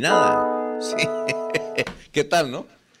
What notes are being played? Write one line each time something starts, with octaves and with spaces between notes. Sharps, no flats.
B3 D#4 G#4 A4
E5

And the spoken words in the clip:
nada. Sí. ¿Qué tal, no?